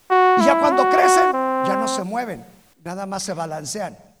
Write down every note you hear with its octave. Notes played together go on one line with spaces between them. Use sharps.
F#4
E4
F#4
F#4
C4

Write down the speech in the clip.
Y ya cuando crecen, ya no se mueven, nada más se balancean.